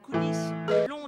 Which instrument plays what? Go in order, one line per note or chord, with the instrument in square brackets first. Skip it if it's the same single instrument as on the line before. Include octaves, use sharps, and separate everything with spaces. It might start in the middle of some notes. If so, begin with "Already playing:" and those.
[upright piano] A2 E3
[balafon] G#4 B4 D#5